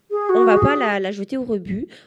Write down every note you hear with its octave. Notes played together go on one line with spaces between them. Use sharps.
G#4
F#4
G#4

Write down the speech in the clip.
on va pas la, jeter au rebut,